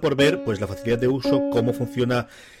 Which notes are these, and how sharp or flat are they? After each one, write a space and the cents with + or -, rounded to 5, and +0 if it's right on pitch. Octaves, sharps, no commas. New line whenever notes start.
C#4 +5
C#4 +25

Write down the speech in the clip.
por ver pues la facilidad de uso, cómo funciona